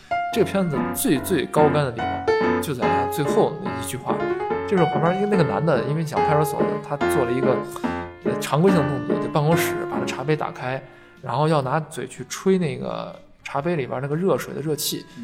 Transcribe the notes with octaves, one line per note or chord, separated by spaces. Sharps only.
F5
F#1
F#2 F3 B3
F#1
F#2 F3 B3
F#1 F#5
A4
F#2 F3 B3
F#2 G#4
D3 G#3
F#2
D3 G#3
F4
F#4
G#4
F#2 A4
F#5
D3 G#3
F#5
F#2 A4
D3 G#3
F2 G#4
D3 G#3
F2 F4
D3 G#3
F2
D3 G#3
F2 D4
D3 G#3
G#1 F4
G#2 F#3 C#4